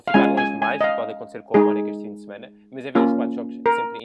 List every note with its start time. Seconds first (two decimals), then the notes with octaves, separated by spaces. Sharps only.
0.08 F5
0.14 G#3 C#4 F4 G#5
0.37 G#5
0.62 G#5
0.81 D#5
0.84 F5
1.54 G#3 D#4 G#4
2.95 A#3 C#4 F4
3.66 A#4